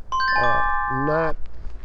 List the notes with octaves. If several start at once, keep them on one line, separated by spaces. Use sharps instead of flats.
C6
G6
A6
G#5
D6